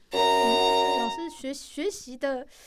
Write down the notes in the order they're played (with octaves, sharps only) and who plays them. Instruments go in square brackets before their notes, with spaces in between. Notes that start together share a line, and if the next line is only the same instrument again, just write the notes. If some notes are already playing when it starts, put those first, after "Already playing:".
[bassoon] F#2 [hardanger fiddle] A#5